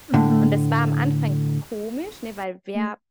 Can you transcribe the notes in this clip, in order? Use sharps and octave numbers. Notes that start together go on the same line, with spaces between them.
A2 D3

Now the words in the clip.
Mhm. Und das war am Anfang komisch, ne, weil wer, mhm.